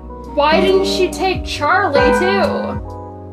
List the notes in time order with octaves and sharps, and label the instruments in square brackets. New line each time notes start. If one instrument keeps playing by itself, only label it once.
[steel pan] G3 [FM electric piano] D4 G4 D#5
[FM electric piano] G#3 A#5 [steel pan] B4 G5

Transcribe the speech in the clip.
Why didn't she take Charlie too?